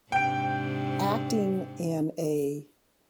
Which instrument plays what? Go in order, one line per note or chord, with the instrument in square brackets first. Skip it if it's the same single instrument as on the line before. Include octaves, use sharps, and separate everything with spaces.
[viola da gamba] G#2 C3 D4 [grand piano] G5 D7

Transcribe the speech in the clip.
acting in a